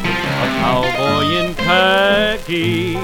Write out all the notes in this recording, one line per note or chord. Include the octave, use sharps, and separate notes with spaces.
F3
C#2
C3
F4
D#5
C5